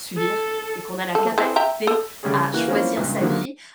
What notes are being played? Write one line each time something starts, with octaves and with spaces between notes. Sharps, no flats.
A4
A4
E3 A3 C4
E5 G5 A#5
A4
C#3 G3 A3 C#4 G#4
E3 A#3 F#4 F#6
F3 A#3 C4 C#4 E4
C#2 G2 A#2
D3 D#3 F3 F#3 A3 A#3